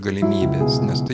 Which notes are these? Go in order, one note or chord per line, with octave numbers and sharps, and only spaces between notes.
F#3 E4
C#2
B2 G#4
C#2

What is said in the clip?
galimybės, nes tu